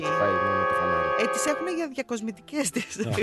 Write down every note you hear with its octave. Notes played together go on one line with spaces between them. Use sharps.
F3 G4 G#4 C#5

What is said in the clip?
έτσι πάει μόνο το φανάρι; Ε, τις έχουν για διακοσμητικές τις.